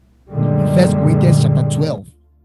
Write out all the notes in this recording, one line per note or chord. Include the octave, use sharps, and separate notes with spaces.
F#2 A#2 D3 G3 G#3